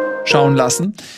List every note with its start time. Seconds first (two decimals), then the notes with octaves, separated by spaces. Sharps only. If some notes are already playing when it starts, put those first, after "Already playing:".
Already playing: D#4 C5
0.31 F#4 A#4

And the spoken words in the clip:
schauen lassen.